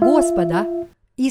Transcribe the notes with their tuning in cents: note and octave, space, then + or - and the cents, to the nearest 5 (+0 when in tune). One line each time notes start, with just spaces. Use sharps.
F4 -20 E5 +0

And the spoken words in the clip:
Господа и